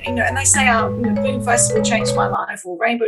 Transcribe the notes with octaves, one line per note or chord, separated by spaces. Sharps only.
F#2 C#5
F#2
G#3
A2 B4
G#3
C#5
A2
B2 D5
B4
G#3 C#5
B2 B4
C#5
B4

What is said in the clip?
You know, and they say, "Oh, you know, Boom Festival changed my life," or Rainbow